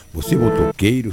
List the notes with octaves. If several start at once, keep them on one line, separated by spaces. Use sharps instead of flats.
G#2 E3 A3 E4 A4